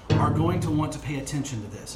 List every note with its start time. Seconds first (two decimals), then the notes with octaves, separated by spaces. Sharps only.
0.10 F#2 A2 D#3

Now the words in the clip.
are going to want to pay attention to this.